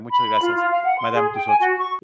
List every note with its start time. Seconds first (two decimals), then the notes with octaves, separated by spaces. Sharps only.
0.10 B5
0.42 F4
0.56 F4
0.71 F5
0.84 F#5
0.99 C6
1.13 G#4
1.34 G5
1.47 G#5
1.60 F#4
1.78 C#6